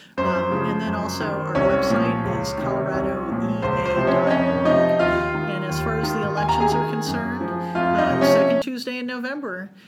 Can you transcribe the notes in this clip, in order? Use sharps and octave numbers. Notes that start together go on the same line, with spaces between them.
F#2 C5
C#3 F3
F#2
D#3
C2 C#4 C#5
A#2 F3
C#2
C3 D#3
C2
A#2 F3
C#2 C5
C5
C3 F3
C#4 C#5
D#5
F2 C#4 C#5
C3 F3 D#4 D#5
D#2 F4 F5
D#3
D#2
D#3
D#2 G#5
A#5
G#4 G#5
D#3
F#2
F3
F2 F4 F5
D#4 D#5
C3 F3
C#4 C#5